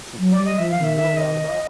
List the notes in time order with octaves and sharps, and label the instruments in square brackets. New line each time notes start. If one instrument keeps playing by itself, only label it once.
[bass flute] F#3
[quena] D5
[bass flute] G3
[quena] D#5
[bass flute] F3 [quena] E5
[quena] F5
[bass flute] D#3
[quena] E5
E5
D#5